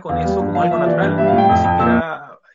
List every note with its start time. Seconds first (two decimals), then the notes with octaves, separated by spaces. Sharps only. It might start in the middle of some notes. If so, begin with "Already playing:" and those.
0.09 E2 F5
0.25 G3
0.40 G2
0.55 F3 F5
0.71 F3 E5
0.86 E3 D5
1.02 G2
1.18 G3 E5
1.27 F5
1.32 A2
1.38 G5
1.49 F2
1.65 F2
1.79 A#2 E6